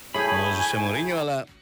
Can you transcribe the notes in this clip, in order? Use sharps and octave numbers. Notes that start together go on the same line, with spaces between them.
A3 E4 G#4 C#5 G5 G#5 B5